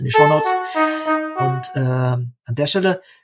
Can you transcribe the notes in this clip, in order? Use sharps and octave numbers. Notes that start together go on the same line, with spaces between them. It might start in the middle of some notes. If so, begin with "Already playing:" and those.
A4
F#4
D#4
D#4
F#4